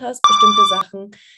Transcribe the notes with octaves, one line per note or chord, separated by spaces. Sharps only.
D6